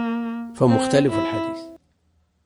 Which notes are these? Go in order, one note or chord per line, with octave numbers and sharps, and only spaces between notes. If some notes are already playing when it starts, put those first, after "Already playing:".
Already playing: A#3
C4
E4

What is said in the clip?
فمختلف الحديث.